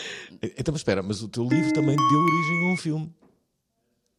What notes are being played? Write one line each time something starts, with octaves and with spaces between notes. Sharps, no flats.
D#4
C#6
C#7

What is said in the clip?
Então, mas espera, mas o teu livro também deu origem a um filme.